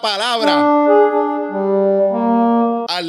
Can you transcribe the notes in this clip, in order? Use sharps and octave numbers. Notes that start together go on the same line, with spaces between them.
D4
G#4
D4
G3
A#3